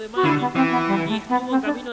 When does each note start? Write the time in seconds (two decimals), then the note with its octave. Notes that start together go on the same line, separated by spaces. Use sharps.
0.16 F#4
0.24 D3 E4
0.40 B3
0.56 E3 C4
0.71 B3
0.87 G3
1.08 A3
1.29 B3
1.50 C4
1.65 D4